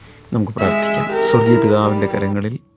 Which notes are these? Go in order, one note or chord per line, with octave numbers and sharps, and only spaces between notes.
G#3 E5
G4 A#4
E4
G3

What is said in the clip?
നമുക്ക് പ്രാർത്ഥിക്കാം. സ്വർഗീയ പിതാവിന്റെ കരങ്ങളിൽ